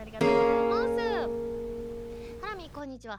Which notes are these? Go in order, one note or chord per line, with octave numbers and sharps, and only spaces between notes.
A#3 C#4 G#4 F5